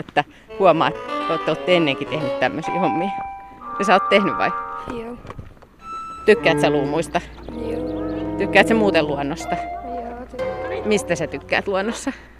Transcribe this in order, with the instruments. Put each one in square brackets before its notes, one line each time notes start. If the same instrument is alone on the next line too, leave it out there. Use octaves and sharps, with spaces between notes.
[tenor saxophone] A3
A2
B3
D4
G4
B3
C#3
D4
G#3
B2
C#4
[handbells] G5 B5
[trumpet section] C4 C#4 A#4 C5 D6 D#6
[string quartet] E6
D3
[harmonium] G#2 E3 D#4
[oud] F5
F#2 C5